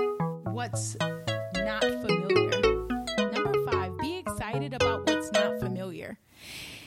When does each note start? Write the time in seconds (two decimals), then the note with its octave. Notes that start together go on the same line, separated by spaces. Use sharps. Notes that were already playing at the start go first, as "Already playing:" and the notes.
Already playing: B3 G#4
0.20 E3
0.46 A2
0.73 A2
1.00 E3 B4 D#5
1.27 A2 C#5 E5
1.55 A1 C#5 E5
1.81 B3 B4 D#5
2.09 E3 G#4
2.30 F#4
2.36 A2 G#4
2.52 B4
2.63 A1 F#4 A4
2.90 B3
3.07 E5
3.18 G#3 B4 D#5
3.36 G#4 B4
3.45 C#3
3.54 G#4
3.72 F#2 F#4 A4
3.99 D#4
4.26 G#3
4.53 C#3
4.80 F#2 G#4 B4
5.07 D#4 B4 D#5
5.34 A3 B4 D#5
5.62 B2